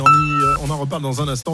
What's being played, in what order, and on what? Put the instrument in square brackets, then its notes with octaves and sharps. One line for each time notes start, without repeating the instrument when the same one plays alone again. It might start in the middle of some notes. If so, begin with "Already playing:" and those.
[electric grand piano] E6